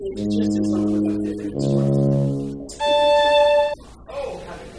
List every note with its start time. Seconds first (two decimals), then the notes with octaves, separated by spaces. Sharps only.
0.16 G#2
1.54 C#2
2.80 D5 A5